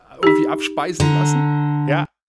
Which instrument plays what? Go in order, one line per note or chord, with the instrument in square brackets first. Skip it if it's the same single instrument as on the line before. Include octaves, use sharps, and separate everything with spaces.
[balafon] D#4 G4
[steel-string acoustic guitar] D3 A#5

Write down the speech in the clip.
irgendwie abspeisen lassen? Ja.